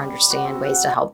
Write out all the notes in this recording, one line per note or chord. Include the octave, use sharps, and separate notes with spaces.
G3
F#4
C4
F#5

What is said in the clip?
understand ways to help